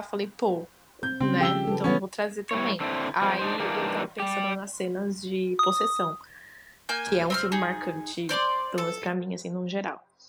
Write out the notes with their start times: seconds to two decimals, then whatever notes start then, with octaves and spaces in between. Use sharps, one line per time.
1.03 C4 G6
1.21 C#3 G3 C4
1.41 F3 G4 E6 G7
1.67 A4 B4
1.84 E3 G3 B3 C#4
2.51 G3 E4 C#5
2.81 D3 C4 D4 E4
3.22 F3 G#3 C4
3.39 D4 D#4 C5
3.60 E3 G3 A#3 D4 D#4
4.20 G3 G4
5.59 D#6
6.89 A#3 G#5 G6
7.30 C4 B5 F6
7.52 D#4 G#4
8.29 C5 D5 A#5 C6
8.78 A4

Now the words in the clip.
Eu falei, pô, né? Então vou trazer também. Aí eu tava pensando nas cenas de possessão, que é um filme marcante, pelo menos pra mim, assim, no geral.